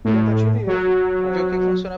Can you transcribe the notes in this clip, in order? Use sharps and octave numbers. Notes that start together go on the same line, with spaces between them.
A2
F#3